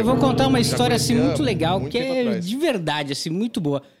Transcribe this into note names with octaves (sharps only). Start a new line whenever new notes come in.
E2 B2 D3 A#3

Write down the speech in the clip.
eu vou contar uma história assim muito legal, muito que é atrás. de verdade, assim, muito boa.